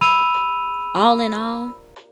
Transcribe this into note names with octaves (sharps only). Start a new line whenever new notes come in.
B5 E6 D#7 F7